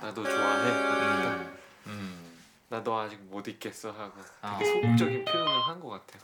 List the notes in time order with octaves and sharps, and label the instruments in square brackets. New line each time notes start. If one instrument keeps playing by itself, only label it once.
[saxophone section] G#3 C#4 F#4 G4 C#5 D5
[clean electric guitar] G#4
A#2
G4
D#5
C6